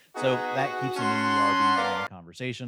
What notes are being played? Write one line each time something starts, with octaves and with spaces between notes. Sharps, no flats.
B3 D#4 F#4 G#4
F#4
C#4 F#5 A5 C6
B3 A#4 D5 F5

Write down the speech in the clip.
So that keeps him in the RB1 conversation.